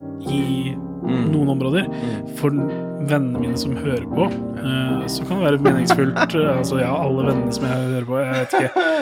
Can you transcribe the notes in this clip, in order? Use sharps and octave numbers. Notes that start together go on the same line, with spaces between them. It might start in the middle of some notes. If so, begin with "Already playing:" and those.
Already playing: G2 D#3 G3 C#4
C#2 C#3 F3 C4 G4
C2 C3 F3 A#3
C3 D#3 A#3
C3 F3 C4 D#4 A#4
F1 D#2 D#3 A#3 C#4
C2 A#2 G3 C4
C2 C3 D#3
A#1 A#2 F3 C4 G4
F2 C#3 G3 C#4
C#2 C3 G3 A#3